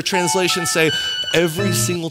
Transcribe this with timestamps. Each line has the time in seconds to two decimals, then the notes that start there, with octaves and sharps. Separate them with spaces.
0.13 F#5 A5
0.50 E6 A6
0.88 F#6 G6
1.58 A#2 G#3 E6 A6